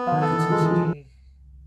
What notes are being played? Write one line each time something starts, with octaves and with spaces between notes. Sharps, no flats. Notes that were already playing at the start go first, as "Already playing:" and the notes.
Already playing: B3
D#3
A4
E3
F3 G#3
E3
F3